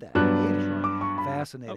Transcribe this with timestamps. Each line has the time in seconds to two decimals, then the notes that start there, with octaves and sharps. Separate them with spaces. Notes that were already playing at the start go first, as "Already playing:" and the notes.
0.15 G2 F#3 B3 D4 F#6
0.84 D6
1.01 C#6
1.18 B5